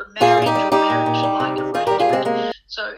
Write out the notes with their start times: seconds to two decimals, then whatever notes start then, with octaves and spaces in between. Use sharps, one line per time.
0.20 A#2 F4 G#4
0.38 A#2 F4
0.46 D#4 G4
0.55 G3
0.72 G3 D#4 G4
0.90 A#2
1.06 A#2
1.23 G3
1.40 C3
1.58 C3
1.74 D#3 F4 G#4
1.87 G3 G4 A#4
2.00 F4 G#4
2.09 C3 G#3 C4
2.25 G#3 A#3